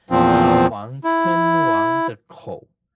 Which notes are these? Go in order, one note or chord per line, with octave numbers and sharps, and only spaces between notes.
E2 A#2 F3 C4
E4